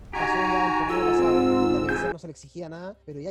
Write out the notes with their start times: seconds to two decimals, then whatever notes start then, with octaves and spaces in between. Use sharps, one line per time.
0.13 D#4 F#4 G4 G#5 A#5
0.89 G#2 F4 A4 G#5 E6
1.18 C4
1.89 E3 G#4 G#5 G6